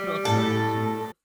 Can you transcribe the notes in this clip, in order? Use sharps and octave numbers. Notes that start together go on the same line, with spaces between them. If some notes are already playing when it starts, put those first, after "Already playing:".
Already playing: G3
A2 A4